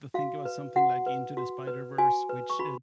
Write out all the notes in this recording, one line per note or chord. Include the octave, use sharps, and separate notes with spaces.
F#4 F5
B4
F#4 F#5
B4
F#4
B4
F#4 G#5
B4
C#6
F#4 B5